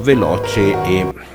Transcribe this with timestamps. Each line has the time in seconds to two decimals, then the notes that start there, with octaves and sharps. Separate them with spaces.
0.12 G#1 B4
0.44 A#4
0.58 F#2 D#3 F#3
0.74 F#4